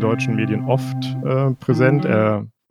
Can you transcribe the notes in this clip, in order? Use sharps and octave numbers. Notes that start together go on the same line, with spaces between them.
C3
D#3
F#3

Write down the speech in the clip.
deutschen Medien oft äh, präsent. Er